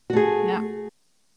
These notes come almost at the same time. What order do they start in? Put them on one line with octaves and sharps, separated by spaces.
F#4 A3 G#4